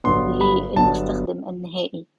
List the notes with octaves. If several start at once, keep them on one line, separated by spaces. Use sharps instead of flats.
G1 G2 F#3 B3 C6
B5
G1 G2 F#3 B3 A5